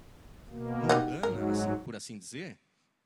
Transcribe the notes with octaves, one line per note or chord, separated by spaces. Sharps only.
B2 A#3
G3 D#4 F#4
G#2 F#3 A#4